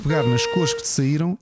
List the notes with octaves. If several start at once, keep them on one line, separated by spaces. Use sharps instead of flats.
A#4